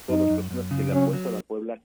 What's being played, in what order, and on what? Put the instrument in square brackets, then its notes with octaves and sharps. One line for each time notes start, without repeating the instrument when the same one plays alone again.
[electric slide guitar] F#2 [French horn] D#4
[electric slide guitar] F#2
F#2
C#3
[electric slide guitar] F#3 [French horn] C#4
[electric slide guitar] F#3